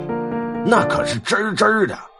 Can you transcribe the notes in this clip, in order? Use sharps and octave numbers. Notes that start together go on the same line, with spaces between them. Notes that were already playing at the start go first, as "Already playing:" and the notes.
Already playing: D3 F3
A#3 A#4
A#3 A#4
A#3 A#4
D3 F3 D4 D5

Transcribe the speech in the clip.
那可是真真的，